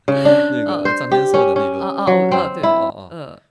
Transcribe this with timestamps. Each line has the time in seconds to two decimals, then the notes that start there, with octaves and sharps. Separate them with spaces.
0.08 C#3
0.25 D4
0.85 C5
1.12 G4
1.34 C#4
1.56 C#4
2.07 F#3
2.32 C4
2.63 E4